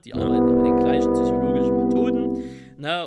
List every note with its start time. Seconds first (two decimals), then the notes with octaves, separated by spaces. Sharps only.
0.16 C2 B3